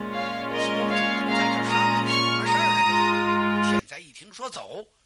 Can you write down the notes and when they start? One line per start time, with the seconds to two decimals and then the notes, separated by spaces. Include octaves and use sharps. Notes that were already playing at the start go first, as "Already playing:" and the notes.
Already playing: A#2 G#3 C#4 F4
0.13 C#5 F5
0.52 A#4 D#5
0.91 C#5 F5
1.30 F5 A#5
1.69 A#5 D#6
2.09 C#6 F6
2.47 A#5 D#6
2.86 G#2 G#3 F4